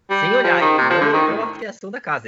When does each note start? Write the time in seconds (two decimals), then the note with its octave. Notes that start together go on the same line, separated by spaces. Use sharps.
0.10 G3
0.44 F3
0.61 D#3
0.78 C3
0.90 F3
1.01 D3
1.13 D#3
1.28 A2